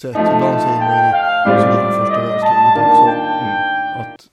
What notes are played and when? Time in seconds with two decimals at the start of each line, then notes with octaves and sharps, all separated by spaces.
0.15 F3 A3 D#4 A5
0.81 G5
1.13 F5
1.45 A2 G3 C4 F4 D5
2.10 D#5
2.42 A5
2.75 D#3 A#3 D4 F4 A5
3.08 G5